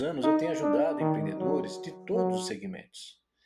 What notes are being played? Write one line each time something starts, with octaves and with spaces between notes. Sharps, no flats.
D#4
D4
D#3
F#3
F#3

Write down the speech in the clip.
anos eu tenho ajudado empreendedores de todos os segmentos